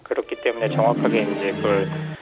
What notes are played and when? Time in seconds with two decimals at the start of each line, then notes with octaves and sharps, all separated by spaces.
0.24 D5
0.58 D3 D#3 F3 C4
0.90 G#3 A3 D4 D#4 G4
1.47 F#2 D#3 D#4 A4 G#6
1.82 D#3